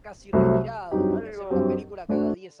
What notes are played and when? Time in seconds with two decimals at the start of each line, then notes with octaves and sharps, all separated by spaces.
0.33 C2 C3 F#3 A3 C4
0.91 G2 F#3 C4 D#4 G4
1.50 G2 F#3 C4 G4
2.08 A2 A3 D4 F#4 C5